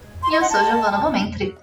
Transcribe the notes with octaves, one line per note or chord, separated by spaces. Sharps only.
C6
D#5
F#5
A5